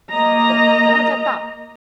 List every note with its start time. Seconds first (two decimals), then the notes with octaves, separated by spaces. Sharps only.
0.11 A#3 D#5 A#5